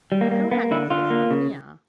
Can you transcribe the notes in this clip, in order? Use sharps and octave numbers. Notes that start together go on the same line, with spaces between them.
G3
A#3
A#3
A#3 B3
D3 E4
D3 F4
A#3
C#3